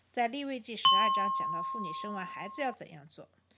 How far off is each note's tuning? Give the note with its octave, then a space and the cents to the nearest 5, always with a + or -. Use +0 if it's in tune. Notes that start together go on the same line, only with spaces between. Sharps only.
C6 +35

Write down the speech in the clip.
在利未记十二章讲到妇女生完孩子要怎样做，